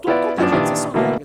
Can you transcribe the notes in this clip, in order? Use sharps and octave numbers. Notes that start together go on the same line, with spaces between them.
B3 E4 F4 B4 D5
F#2 F3 D4
A#2 D#3 E3 D4 F4 G4
B2 D3 E3 A3 A#3